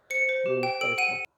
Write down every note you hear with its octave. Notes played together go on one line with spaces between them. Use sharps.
C5 C#7
C5
G4
G5
A4 D7
F#5 D#7